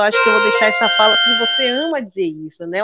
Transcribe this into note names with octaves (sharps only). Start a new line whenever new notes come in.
A#4 C5
F5
G6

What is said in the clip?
Eu acho que eu vou deixar essa fala porque você ama dizer isso, né?